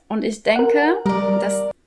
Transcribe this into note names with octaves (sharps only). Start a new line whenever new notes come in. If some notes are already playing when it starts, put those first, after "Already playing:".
A#4 F#5
G3 A#4 D5